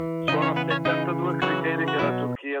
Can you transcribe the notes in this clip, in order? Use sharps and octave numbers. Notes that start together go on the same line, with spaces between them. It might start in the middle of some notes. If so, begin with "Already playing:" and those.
Already playing: E3
C#3 E3 D#4 D#5
C#4 C#5
B3 B4
C#4 C#5
C#3 E3 D#4 D#5
C#3 E3 F#3 F#4
F#4
B2 E3 F#3 E4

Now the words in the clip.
eh, Sono 72 criteri che la Turchia